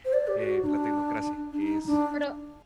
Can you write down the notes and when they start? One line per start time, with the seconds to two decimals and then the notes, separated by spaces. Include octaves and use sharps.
0.05 C5
0.13 D5
0.27 G4
0.38 F#4
0.63 D#4
0.66 D4
1.53 D4
1.61 D#4
1.87 D4